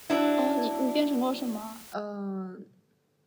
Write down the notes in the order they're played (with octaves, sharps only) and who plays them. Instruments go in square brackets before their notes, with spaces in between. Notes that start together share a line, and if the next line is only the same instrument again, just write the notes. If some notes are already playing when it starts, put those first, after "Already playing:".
[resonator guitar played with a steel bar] F#3 D4 E4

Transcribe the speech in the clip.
哦，你你变成过什么？嗯、